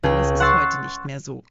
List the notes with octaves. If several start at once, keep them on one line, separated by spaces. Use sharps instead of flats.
C#2 C#3 G#4 G5
F#5 C6 C#6 E6 A6 C7